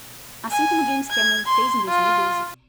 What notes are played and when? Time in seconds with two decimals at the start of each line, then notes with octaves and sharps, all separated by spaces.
0.51 G#5
1.11 G#6
1.47 C6
1.88 F4